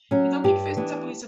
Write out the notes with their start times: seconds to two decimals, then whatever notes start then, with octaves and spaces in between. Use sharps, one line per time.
0.11 F#3 C#4
0.44 G2 G4
0.77 E3 B3 D4